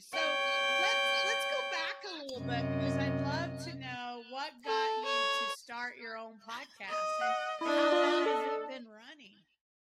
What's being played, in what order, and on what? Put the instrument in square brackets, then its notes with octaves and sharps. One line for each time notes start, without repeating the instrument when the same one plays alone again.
[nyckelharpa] C#5 G5
[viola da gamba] F#2 C3 D#5
[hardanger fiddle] A4
C#5
[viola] D#5
[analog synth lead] F#5
[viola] D4 D#5 [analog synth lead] E4
[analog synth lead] F4
A4